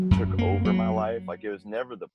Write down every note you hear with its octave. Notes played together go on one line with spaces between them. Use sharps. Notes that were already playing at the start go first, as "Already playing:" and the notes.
Already playing: F#3
F#2
A#3
F#3